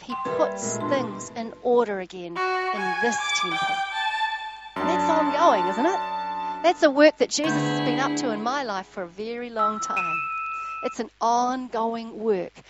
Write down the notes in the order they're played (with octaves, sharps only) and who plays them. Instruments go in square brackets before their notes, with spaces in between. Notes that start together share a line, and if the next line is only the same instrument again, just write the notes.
[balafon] G5 C6
[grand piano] G3 A#3 E5 [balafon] B4
[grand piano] A#2 G#3 A3
[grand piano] G2 B2 E3 [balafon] C6
[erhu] F#4
G#5
D6
G5
A5
[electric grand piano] F#2 D4 [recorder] A5
[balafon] D3 A3 [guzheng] B3 [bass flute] D4 [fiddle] E4 G#4
[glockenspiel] E6
D#7 E7